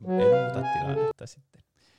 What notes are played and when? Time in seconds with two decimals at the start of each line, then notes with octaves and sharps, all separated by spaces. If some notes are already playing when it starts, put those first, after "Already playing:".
0.05 F#3
0.19 B4
0.32 F5
0.49 C3
0.63 G#5
0.81 C#3
0.95 A4